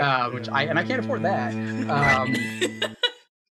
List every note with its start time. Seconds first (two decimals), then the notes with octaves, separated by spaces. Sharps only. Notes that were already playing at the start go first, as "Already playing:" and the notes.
0.26 A2
2.02 B6